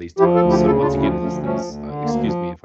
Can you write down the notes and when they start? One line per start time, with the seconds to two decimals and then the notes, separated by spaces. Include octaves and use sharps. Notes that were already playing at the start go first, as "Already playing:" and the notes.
0.19 F3 E4 G4
0.34 F4 A4
0.40 D2
0.50 E4 G4
0.60 C#3
0.66 F4 A4
0.80 D2 D4 F4
1.01 F3 C#4 E4
1.22 D2 A3 C#4
1.42 F3 A3 C#4
1.62 D2
1.83 D3
2.04 D2 A#3
2.24 F3